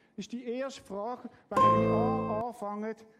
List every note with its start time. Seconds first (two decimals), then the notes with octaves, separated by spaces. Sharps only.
1.56 A1 C5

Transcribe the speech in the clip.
ist die erste Frage, wenn wir bei A anfangen,